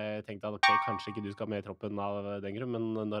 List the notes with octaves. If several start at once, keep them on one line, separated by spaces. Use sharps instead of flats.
G5 A#5 C#6 D6